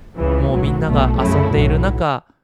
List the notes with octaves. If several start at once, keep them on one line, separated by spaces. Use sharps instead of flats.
C#2 C#3 E3
B1 A2 F#3
B1 B2 A3
F#2 C#3 A3 E4
B1 A2 F#3